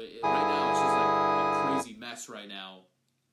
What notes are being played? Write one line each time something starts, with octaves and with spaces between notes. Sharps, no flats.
G2 D3 E4 G#4 G#5 D#6